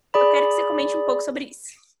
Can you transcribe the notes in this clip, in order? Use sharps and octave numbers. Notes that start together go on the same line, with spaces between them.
G#4 D5 B5